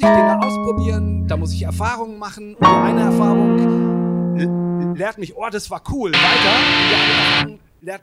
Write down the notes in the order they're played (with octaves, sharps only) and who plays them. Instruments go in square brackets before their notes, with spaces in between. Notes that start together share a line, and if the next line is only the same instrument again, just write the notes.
[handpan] G#3 [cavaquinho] E4 D5 A#5
[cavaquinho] C#6
[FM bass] F2
[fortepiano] G#1 A#5 C#6 [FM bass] F3 [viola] A#3
[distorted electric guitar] D3 F3